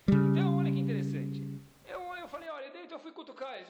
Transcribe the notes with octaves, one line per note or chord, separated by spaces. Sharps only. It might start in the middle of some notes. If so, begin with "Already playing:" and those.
C#3 G3